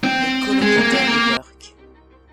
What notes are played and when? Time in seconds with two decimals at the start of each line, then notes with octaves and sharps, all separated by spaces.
0.04 C4
0.62 G#3
0.78 A#3
0.92 C4
1.07 A#3